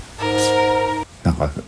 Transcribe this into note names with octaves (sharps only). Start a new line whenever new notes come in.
G#2 A#4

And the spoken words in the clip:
なんか、